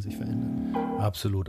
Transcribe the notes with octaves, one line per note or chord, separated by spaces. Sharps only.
D1
A#4 G5 B5